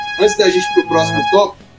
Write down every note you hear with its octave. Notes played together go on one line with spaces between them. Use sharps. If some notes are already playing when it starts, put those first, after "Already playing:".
Already playing: G#5
G#5
A2 E3 G#5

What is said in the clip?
antes da gente ir para o próximo tópico,